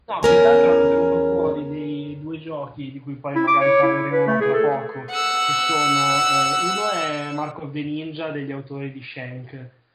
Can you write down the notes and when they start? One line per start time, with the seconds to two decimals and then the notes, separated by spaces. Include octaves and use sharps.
0.23 E2 C#4 A#4 G#5
3.35 E4
3.48 D6
3.60 C#5
3.83 E4
4.12 B4
4.27 A3
4.41 G#4
4.54 A4
5.10 F#5 E6